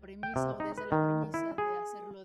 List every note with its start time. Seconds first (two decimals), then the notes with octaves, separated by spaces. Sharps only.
0.23 G5
0.36 C3
0.60 D#4
0.78 B4
0.92 D#3
1.34 E4
1.58 G#4